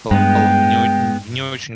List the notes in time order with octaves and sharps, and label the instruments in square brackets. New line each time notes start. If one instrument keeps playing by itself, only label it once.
[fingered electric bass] G2 [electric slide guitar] G#3 B3 [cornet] G5